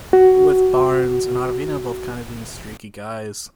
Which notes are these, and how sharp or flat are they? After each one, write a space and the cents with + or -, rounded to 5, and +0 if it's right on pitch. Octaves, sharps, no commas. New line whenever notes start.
F#4 +15